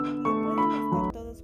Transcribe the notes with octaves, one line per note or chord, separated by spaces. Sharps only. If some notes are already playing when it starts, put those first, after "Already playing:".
Already playing: D3 B3 E6
A3 C#6
D3 B5
F#3